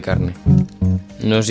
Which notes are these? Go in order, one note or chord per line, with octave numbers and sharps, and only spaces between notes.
E1
E2 C#3 F#3
F#2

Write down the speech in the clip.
carne. Nos